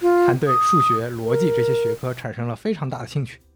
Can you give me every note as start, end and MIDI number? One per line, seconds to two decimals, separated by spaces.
0.02 0.30 65
0.47 0.95 87
1.25 1.92 70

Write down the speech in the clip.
还对数学、逻辑这些学科产生了非常大的兴趣。